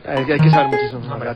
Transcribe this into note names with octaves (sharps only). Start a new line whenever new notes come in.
B5
D#3
G#5
G#4